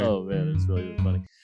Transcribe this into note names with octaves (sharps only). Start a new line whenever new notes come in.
G#3
D#3
F#2
G#3
F#2